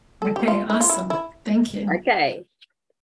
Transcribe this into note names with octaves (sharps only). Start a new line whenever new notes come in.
A4
G4
F4
E4
F4
E4
E4